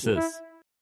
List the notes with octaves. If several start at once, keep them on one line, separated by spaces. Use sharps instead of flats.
E4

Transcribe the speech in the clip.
precis.